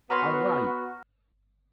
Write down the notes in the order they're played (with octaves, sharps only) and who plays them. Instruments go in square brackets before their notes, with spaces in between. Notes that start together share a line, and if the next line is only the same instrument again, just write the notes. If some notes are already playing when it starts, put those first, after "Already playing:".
[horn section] B3 [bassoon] F#4 [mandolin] B4 C#5 C6 [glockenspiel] A#5 F6 A#6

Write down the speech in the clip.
الرعي